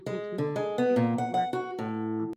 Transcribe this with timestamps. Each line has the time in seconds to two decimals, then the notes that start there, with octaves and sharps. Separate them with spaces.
0.06 G#3
0.38 D3
0.56 G#3
0.78 B3
0.96 A#2
1.18 F#5
1.34 F#5
1.53 F#4
1.79 A2